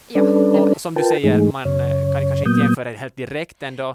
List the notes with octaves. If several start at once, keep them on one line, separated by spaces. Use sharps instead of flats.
G3 C#4 D4 A4 B4 D5
F4 A#4 B4 G5 A5
G#2 E3 G#3 A3 D#4 G#4
F#2 C#3 C#5
A#2 F#3 A#3 B3 D#6 G6